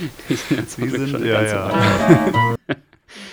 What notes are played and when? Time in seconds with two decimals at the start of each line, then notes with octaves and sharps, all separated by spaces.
1.71 E3 G3 E4
1.98 D#2 A3 A#3 C#4 D#4
2.34 A#2 B5